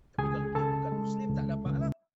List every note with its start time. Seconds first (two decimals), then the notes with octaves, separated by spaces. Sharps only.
0.18 C#2 G#4 G#5
0.55 C#3 A4 A5
0.92 G#3
1.29 C#2
1.65 C#2